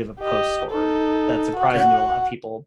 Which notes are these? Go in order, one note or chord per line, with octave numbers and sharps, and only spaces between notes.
G4 D#5
D#4 A4
F#4 F#5